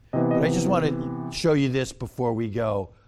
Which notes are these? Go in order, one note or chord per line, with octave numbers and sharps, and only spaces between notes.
C3 E3 B3 D#5
D#5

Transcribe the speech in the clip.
But I just want to show you this before we go.